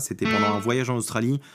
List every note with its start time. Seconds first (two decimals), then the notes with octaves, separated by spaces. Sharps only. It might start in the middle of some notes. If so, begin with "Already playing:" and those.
0.25 A3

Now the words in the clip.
C'était pendant un voyage en Australie.